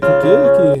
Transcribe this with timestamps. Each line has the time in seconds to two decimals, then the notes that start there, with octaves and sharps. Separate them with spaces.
0.02 C#3 F4
0.23 C#3
0.44 C#4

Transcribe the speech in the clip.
Por que que